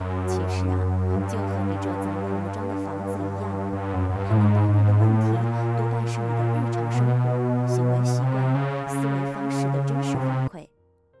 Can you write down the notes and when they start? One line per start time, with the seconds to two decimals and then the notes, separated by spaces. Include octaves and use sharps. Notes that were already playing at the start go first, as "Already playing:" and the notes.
Already playing: F#2
1.15 G2
3.73 G2
3.93 F#2
4.09 F#2
4.15 G2
4.30 A2
4.37 G#2
4.69 G#2
5.01 A2
5.33 A#2
6.94 B2
8.22 C3
8.55 C#3
8.86 C#3
10.14 C3